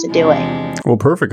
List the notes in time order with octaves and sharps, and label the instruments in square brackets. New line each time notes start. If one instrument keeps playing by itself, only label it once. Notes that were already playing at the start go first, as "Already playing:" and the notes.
Already playing: [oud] E4
[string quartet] E2 C3 F3 G#3 D4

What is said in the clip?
to doing. Well, perfect.